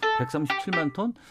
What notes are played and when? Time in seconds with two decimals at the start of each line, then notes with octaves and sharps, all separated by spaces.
0.03 A4
0.50 G4
0.73 G4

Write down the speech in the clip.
137만 톤